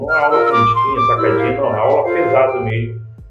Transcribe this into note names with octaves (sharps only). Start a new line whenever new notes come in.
F6
F6
F4 A#4 E6
E6
D6
C6
D6
E4 G4 A#4 E6
F5
D5
E5
F4 A4 C5 F5
G5